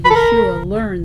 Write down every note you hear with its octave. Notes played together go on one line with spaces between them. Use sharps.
B5
A4
A#4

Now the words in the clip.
Yeshua, learn